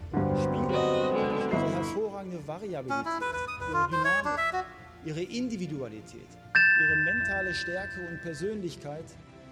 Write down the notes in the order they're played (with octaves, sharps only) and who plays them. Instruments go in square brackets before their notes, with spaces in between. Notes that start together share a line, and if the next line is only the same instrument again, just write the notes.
[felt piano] G2 D3 [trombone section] F#3 B3 C4
[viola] F#4 D#5
D3 G#3
[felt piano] G1 D#5 C7 [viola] E4
[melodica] C#4
E4
B4
B4
D#6
B4
F4
C5
C#5
D4
E5
F#4
[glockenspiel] G6 A6 E7